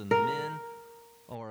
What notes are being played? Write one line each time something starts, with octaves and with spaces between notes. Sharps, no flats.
A#4